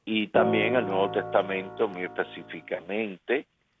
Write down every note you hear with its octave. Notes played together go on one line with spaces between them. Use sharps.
A1 F#4